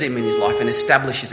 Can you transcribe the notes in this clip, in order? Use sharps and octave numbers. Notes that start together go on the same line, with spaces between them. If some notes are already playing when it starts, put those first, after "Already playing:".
G#4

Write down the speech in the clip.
him in his life and establishes